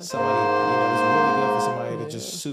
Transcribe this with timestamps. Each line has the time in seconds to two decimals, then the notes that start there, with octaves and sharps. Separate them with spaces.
0.14 G#2 A#3 C5